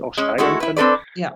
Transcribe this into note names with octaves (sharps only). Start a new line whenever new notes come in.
G#3 C#4
G#3 A3 E4 F#4
E4 B4
C4 D4 A4 B4 D5